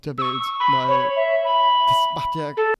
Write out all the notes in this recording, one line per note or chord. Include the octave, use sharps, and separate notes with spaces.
E6
C#6
B5
C#5
E5
B5
A4